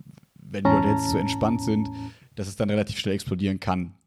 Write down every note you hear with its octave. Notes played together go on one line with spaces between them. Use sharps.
E2 A2 C#4 A5 A#5